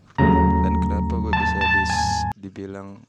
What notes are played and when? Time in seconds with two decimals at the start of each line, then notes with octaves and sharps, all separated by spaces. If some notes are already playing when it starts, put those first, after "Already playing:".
0.18 D#2 C#3 F#3 A3 A#5
1.33 A5
1.61 A5
1.90 G#5